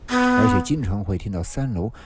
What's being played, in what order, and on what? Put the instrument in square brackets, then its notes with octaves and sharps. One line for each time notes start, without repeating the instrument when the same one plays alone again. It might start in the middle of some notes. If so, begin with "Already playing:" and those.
[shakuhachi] B3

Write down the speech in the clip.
而且经常会听到三楼